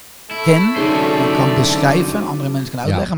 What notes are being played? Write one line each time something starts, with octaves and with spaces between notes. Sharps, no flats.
A3 E4
D3 F#3 C#4 D#4 F#4 G#4 C5 D5